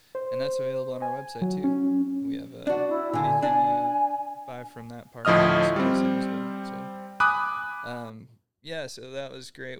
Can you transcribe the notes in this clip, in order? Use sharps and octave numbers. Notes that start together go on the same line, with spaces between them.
C5
G#5
F#3
C#4
D4 F#4 D5
E4
A#2 D3 G#5
D4 G#5
D2 A2 F3 D#5 D#6 F6
G3 C4
G#5 B5 D6 D#6 F#6